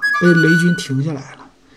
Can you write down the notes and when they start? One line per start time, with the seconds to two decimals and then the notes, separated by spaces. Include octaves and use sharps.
0.03 G#6
0.14 D6
0.25 F#6
0.36 F#6
0.47 F#6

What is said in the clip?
被雷军停下来了。